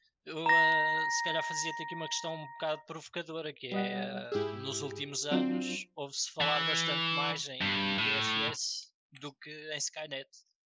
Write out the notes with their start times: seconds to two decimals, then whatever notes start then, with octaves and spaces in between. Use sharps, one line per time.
0.46 A#5 A#6
3.72 G3 D#5 F#5
4.32 G#2 E4 G4 G#4 E6
5.31 F#3 C4 D4 F4
6.41 E3
7.61 G2
7.98 A2